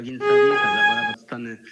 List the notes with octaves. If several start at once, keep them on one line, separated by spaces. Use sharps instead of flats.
G#4
G#5